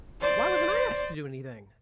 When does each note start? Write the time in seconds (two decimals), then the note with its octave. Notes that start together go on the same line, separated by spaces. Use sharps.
0.21 C5 D5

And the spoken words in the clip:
Why wasn't I asked to do anything?